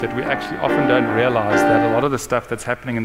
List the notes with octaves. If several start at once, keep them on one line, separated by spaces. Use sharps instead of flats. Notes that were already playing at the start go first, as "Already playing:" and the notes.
Already playing: F3 A#3 D4 G4
G#2
F3 A#3 D4 G4
G#2
F3 A#3 D4 G4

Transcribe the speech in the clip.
that we actually often don't realize that a lot of the stuff that's happening in